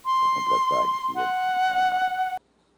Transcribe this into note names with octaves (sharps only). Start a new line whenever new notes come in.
C6
F#5